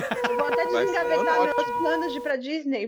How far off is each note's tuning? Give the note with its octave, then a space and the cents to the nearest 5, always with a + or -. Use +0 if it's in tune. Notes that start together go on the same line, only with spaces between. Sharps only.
B4 -35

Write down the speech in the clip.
Eu vou até um desengavetar ano meus ótimo. planos de ir pra Disney.